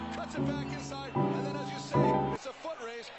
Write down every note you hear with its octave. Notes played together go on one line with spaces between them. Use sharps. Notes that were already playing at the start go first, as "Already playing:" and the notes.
Already playing: E2 A3 G5 B5
D2 C#3 F#3 C#4
C#3 E3 G3 D4 G5 B5
C#2 C#3 G3 B3 D4 B5
A5
G5